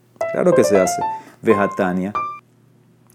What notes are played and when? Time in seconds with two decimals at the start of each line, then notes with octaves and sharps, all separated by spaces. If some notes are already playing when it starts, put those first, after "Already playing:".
0.21 E5
0.52 C5
0.64 D5
0.75 E5
0.85 F5
1.01 A5
1.50 C6
2.15 D6